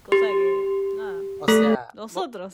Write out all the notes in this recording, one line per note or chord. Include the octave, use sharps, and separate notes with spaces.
G4
A3 A4